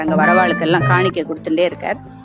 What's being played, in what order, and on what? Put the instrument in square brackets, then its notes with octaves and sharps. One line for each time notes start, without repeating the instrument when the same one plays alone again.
[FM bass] F3
G3
[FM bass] A3 [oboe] D5
[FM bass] A#3
F3
D#3
D3
[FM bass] C3 [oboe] D#5